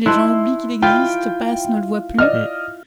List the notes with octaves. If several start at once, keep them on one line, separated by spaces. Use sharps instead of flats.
E4 A5 C6 F#6
F4 G5 B5
D5 D#5 F6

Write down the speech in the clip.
les gens oublient qu'il existe, passent, ne le voient plus. Hmm.